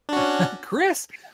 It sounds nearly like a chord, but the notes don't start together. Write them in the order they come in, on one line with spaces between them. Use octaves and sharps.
D4 F#4 C#4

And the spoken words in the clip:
Chris,